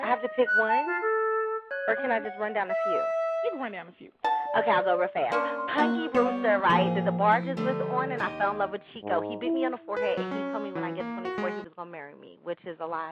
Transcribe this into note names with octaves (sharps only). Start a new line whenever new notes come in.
D#5
F#6
A5
F4
A4
C#5 F#6
F#5
E5
F#5 A5
D5
A#3 C#4 D4 C6
C6
F#3 A#3 F#4
G3 B3 C#5
A2 F3 A#3 G#4
E4
D3 G3 A3
D#2 G4 D#5
G#2
E4
B4
F#3
C#4
E3
A#3
F#4
G#3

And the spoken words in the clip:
I have to pick one, or can I Uh-huh. just run down a few? You can run down a few. Okay, I'll go real fast. Punky Brewster, right? The, DeBarges was on, and I fell in love with Chico. He bit me on the forehead, and he told me when I get 24, he was gonna marry me, which is a lie.